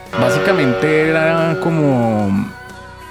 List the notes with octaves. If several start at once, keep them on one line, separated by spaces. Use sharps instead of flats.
F#2